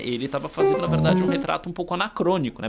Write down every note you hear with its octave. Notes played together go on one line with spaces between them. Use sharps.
G4
C5
D#2
F#3
C#4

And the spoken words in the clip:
Ele estava fazendo, na verdade, um retrato um pouco anacrônico, né?